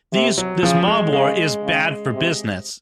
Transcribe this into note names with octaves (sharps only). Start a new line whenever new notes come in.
C3
F#3
C#3 F3
G#3
C#3 G#3
C#3
C3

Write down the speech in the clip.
these this mob war is bad for business